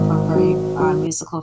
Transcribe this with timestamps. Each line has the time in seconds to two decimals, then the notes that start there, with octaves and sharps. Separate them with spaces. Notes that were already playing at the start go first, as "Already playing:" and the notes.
Already playing: G#1 G#2
0.35 F#3
0.80 F#3